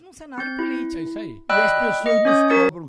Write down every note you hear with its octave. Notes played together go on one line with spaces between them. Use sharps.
C4 G6
E4
D5 D#5 G5 B5 E6 F#6
D#5 C#7
C#4 C#5 D#6 G6
F#4 A#4 C#5 A6 C#7